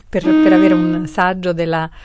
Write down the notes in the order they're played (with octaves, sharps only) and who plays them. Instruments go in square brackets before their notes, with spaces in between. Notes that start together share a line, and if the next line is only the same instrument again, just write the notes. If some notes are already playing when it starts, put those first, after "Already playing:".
[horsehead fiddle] D#4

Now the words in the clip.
per, per, avere un saggio della